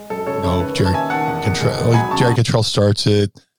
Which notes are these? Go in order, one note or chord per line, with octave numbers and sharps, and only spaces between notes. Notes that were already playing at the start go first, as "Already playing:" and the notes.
Already playing: G#3
F#2 A4
C#3 A4 C#5
C#3 C#5 E5
D#3 B4
C#4
A5
D#2 E5 G#5
D#3 F#5 A5
E2
E2
G#3
E2
F#3 G#5 B5
C#3 A5 C#6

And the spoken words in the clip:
You know, Jerry Cantrell, Jerry Cantrell starts it.